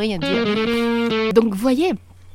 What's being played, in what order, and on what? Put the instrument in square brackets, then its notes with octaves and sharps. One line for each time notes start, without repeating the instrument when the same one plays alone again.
[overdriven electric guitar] C#4
A#3
G#3
A3
A#3
A3